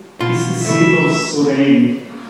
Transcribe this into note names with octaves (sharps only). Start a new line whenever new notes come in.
B2 F4
C#3 A3 E4 E5